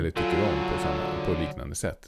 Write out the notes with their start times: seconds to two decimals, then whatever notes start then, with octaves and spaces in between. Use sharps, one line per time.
0.16 D3 F#3 F4 G#4 A4 F5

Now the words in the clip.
Eller tycker om på, samma, på liknande sätt.